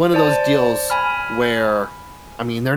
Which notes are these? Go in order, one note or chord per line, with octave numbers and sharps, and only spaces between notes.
C5 D5 A5
G#5 B5 F6